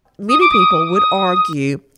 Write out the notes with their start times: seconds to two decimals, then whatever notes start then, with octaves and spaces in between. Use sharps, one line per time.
0.29 D#6
0.40 D6
0.52 D#6
0.95 D#6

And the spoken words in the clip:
many people would argue,